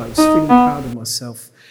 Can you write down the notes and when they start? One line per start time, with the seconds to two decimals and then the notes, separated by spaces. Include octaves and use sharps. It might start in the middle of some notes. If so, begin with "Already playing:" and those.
0.18 D#4
0.49 B3